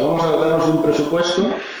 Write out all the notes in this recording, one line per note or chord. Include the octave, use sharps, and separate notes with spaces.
E4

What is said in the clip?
Vamos a darnos un presupuesto,